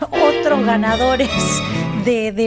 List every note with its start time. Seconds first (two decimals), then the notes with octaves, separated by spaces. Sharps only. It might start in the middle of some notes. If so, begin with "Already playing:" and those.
0.13 E4 F4 G4 A#4 F5
0.45 G#3 C#4 G#4
0.87 D2 D5 A#6
1.27 G#1 D2 F#3 E5 C#6 D#6
1.68 A2 C3 E3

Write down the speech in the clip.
otros ganadores de,